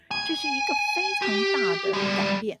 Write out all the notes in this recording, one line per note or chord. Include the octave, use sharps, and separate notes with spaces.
G#5
G4
G3 G#3